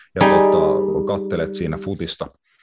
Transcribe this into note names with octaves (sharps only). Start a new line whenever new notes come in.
G3 D#4 G#4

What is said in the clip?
ja tota, kattelet siinä futista